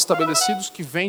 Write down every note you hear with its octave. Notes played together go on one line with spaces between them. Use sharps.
F5
E5
B4
E5
F#5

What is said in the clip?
estabelecidos que vêm